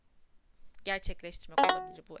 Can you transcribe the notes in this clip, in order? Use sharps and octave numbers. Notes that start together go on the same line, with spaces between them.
C#4
F#3
F#4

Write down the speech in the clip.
gerçekleştirmek olabilir bu